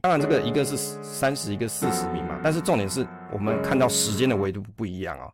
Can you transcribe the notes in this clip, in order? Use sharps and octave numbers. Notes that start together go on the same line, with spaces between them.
D3 G#3 C#4 G#4
F#2 F3 B3 F#4 A4
F#2 C#3 G#3 C#4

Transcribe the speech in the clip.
当然，这个一个是三十，一个四十名嘛。但是重点是我们看到时间的维度不一样哦。